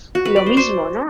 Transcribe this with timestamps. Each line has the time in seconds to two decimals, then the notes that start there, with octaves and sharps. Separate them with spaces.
0.15 F#4
0.25 B4
0.36 D5
0.46 C5
0.57 C5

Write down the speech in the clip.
lo mismo, ¿no?